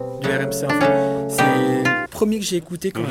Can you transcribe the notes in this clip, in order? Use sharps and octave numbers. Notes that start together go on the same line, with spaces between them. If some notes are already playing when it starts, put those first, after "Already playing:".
Already playing: B2 G3 C4
C#3 F#3 A3
D4
C#3 F#3 A3 C#4
B2 G3 A#3 D#4 G4
F4